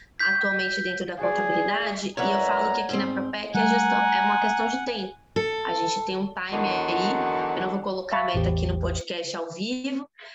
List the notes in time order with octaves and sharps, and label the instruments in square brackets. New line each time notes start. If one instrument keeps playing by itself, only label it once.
[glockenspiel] G6 B6
[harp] F#4 D5 [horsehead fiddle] G#4
[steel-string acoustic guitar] F#2 E4 B4 [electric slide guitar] C#5 D5 F#5 [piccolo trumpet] A#5
[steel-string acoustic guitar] G#2 C4
[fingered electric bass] G3 A3 [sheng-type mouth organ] F#5 [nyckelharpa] G#5 [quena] A#5
[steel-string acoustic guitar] A4
[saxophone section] E2 D3 D#3 F#3 F#4 F#5
[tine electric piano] E5 F5 A5 B5 C#6 A6
A1 E2 G4 C5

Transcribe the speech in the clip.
atualmente dentro da contabilidade, e eu falo que aqui na Propec a gestão é uma questão de tempo. A gente tem um time aí, eu não vou colocar a meta aqui no podcast ao vivo,